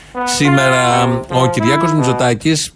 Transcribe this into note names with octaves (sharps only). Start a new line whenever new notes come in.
B3
F4
C3
F3
E4
B2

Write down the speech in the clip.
σήμερα. Ο Κυριάκος Μητσοτάκης